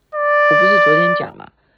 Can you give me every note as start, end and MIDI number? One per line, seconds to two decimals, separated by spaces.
0.15 1.24 74